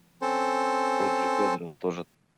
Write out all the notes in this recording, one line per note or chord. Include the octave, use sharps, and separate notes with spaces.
C4 C#4 A4 C5